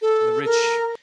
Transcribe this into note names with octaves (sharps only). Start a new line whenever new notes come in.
A4
A#4